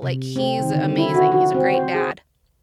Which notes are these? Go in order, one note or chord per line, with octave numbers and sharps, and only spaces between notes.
C3
C4
D#3
D3
C4
E4
F#4
F#4
C4
C5
G#4